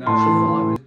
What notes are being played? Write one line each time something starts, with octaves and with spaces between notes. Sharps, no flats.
A2 A5 C6
E3
A2